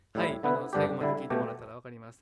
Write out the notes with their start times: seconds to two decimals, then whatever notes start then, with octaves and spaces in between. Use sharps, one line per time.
0.15 A2 G3 E4
0.43 D3 B3 E4 B4
0.73 G2 D3 G3 D4 G4
1.01 D3 G3 E4
1.30 B2 A3 G4